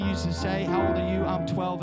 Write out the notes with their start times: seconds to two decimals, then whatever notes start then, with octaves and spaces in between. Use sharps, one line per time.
0.01 E2
0.39 C#3 E3
0.67 F4
0.79 E2 E4
1.17 C#3 E3